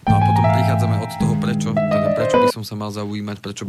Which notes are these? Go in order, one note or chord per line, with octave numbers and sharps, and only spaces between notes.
G#2 E3 A3 D4 G5
G#5
A#5
E5
F5
G2 D#3 G#3
E5
D#5
D5
C5
B3 B4